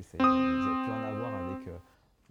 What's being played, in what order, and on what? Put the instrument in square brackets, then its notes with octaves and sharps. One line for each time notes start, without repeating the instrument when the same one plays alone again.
[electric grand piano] C4 D#6